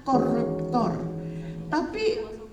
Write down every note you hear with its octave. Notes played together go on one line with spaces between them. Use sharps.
E2 D#3 G#3 C#4 F#4